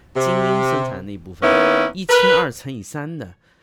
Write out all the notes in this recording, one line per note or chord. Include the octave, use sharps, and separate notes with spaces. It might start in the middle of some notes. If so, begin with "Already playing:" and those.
C3
D#3 A#3 B3 C#4 E4
A#4 B4